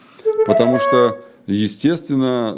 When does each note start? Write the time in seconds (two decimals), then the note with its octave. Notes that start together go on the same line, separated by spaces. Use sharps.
0.25 A4
0.37 A4
0.49 E5
0.61 E5
0.72 C#5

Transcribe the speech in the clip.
Потому что, естественно,